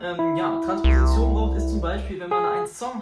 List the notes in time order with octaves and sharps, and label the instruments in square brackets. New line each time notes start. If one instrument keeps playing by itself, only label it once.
[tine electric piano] E4
[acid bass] C2
[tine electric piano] G#4